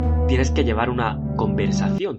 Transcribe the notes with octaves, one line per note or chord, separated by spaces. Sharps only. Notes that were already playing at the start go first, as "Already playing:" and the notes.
Already playing: D#2 B3
D2 C3
G3